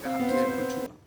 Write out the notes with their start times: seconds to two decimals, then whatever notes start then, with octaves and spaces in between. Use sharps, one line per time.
0.05 C4 F5
0.20 B3 C5